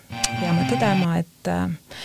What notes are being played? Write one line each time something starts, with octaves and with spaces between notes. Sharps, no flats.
A#2 G5
A2
C3
D3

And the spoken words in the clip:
peame tõdema, et äh,